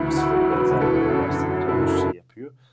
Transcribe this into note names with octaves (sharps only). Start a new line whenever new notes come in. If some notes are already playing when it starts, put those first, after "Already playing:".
Already playing: D2 E3 E4
D3 F#4
E4
F#3
E1 F#4 B4
D2 B4
E4 A4
D3
F#2
D3
F#3
F#1 E4 A4
F#2
E4